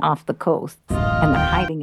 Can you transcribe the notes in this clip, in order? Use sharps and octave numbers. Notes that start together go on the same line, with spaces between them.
D1 A1 F#2 A2 F4 D#5
E2 D#3 G5